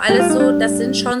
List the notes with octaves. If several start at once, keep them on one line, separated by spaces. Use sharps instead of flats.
A2 G3 G4
F4
D#4
D4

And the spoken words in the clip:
alles so, das sind schon